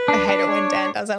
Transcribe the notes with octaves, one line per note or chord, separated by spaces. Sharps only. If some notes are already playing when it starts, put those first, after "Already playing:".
Already playing: B4
D4
D4
C#5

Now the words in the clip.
I hate it when Dan does that.